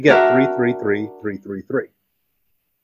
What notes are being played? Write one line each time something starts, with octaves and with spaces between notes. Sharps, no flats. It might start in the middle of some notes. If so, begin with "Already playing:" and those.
D4 F#4 A#4 E5